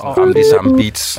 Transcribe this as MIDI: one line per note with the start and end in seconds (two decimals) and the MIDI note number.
0.17 0.32 66
0.35 0.57 69
0.65 0.81 60